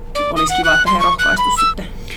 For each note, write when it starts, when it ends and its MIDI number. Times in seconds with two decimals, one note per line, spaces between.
0.15 0.31 74
0.37 0.47 87
0.49 0.64 78
0.64 0.83 90
0.86 1.00 84
1.00 1.14 85
1.19 1.37 90
1.38 1.55 83
1.57 1.70 88